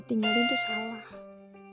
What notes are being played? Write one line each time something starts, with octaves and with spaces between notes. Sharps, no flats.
F5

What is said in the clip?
tinggalin tuh salah